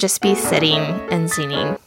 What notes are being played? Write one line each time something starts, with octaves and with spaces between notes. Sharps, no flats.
A3 B3 F#4 G#4 F#5
D#1 A#1 E2 D4 F#4
A3 C#4 D#4 C#5 D#5 E5
A4
D#6 A6 B6
C#4 D#4 F4 G#4 B4 C#5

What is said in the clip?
just be sitting and singing